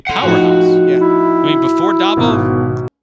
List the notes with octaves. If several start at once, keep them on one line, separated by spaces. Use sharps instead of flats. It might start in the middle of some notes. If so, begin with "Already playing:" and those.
F#5 C6
A2 F3 D#4 F#4
E4
G#1 B2